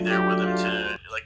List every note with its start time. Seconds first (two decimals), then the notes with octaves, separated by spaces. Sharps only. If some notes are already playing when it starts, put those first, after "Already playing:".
Already playing: F#3 A3 D4 F4
0.09 G4
0.44 F4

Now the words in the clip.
there with him to, like